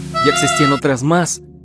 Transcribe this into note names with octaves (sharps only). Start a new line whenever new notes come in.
E5
F5
E5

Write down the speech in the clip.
ya existían otras más,